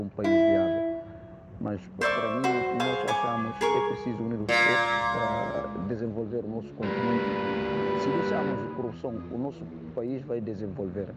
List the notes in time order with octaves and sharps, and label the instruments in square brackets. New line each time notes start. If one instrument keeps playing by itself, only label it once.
[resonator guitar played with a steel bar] E4
[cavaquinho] C5 D5 E5 C#6
F#4 C5
G#4 C5 C#5 F5
C#5 G#5 D6
G#4 A#4 C#6
[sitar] A#2
[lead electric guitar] G2 A#3 [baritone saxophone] G3 [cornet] B4